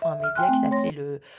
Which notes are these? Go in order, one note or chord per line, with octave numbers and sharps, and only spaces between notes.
E5
E5 F6
G5 G#5 C6 F6 F#6
A3 C4
C#5 C6 A#6